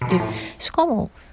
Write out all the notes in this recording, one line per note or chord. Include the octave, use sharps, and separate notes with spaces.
B2
F3
A2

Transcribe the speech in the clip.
でしかも